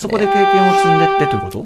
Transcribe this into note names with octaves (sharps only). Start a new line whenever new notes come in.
G4